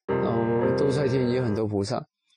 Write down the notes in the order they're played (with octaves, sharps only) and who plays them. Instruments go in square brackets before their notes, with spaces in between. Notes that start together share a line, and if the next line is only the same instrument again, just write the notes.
[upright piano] F2 C3 G3 [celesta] A#4
[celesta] A#4
[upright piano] F2 C3 G3 [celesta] C5
[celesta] A#4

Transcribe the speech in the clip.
然后斗率天也很多菩萨，